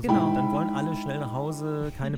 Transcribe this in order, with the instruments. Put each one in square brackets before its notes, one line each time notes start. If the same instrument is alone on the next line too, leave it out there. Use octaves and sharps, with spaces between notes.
[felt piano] G#2 E4 G5 B5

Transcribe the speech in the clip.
so. Genau. Dann, dann wollen alle schnell nach Hause, keine